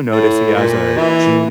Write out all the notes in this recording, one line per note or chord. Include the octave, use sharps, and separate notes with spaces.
A2
A#2
E3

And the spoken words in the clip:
notice he has a June